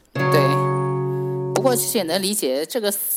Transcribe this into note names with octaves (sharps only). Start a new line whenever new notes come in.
C#3 F#3